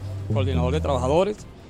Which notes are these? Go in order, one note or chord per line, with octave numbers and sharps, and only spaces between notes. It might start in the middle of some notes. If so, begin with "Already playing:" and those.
Already playing: G2
A2
G2
F2
E2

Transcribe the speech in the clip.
coordinador de trabajadores.